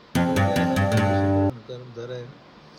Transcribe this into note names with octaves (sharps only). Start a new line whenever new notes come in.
F2
G2
F2
G2
A2
G2